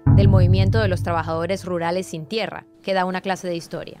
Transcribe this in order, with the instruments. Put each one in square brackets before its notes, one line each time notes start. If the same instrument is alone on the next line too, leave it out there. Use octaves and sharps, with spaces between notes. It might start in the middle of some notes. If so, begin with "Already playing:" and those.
[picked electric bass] G1 A2 C#3